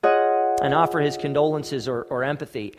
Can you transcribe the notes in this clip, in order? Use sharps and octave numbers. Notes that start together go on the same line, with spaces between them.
F4 G#4 C#5 D#5 F#5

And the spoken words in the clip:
and offer his condolences or, or empathy.